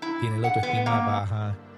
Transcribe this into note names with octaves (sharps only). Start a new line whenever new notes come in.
E4
F#5
B3
A#3